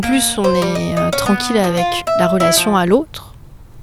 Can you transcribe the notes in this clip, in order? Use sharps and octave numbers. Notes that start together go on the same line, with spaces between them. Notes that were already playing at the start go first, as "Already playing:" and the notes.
A#3
C5
G3
D#5
D#4
C#4
B3
F3
F4
E5
E4
F3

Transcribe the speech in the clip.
plus on est euh, tranquille avec la relation à l'autre,